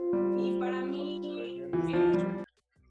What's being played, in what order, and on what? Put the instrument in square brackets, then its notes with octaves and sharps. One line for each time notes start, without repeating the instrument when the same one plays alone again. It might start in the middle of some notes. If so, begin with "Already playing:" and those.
Already playing: [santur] C4 F4 C5
[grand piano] G3
E3
F3
G3